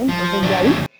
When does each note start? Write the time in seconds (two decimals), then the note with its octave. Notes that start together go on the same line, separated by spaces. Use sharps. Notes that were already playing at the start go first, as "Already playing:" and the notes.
0.09 F3
0.43 F#3 D4
0.62 E2 C#3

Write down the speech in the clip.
Entonces, de ahí